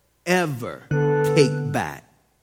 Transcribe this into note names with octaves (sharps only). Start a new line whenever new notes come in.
D3 B3 A4 F#6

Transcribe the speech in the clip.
ever take back.